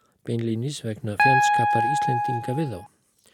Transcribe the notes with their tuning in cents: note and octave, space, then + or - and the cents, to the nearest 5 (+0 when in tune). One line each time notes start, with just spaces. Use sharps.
G#5 +0